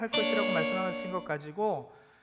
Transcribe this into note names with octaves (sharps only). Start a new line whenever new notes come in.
A#3 D4 C#5 D6